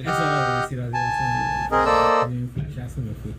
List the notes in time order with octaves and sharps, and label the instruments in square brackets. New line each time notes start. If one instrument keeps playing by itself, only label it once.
[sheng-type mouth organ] G4 D#5 F#5 F6 G6
G#5 A5
C4 G#4 A#4 D#5
A#3 A4 C5 D5 D#5 E6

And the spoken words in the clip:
Es hora de decir adiós. Y un flashazo me fui.